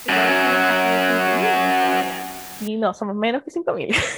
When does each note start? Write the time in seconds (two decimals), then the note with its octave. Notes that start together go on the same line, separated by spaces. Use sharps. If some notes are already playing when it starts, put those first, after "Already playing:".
0.09 F#2 F#3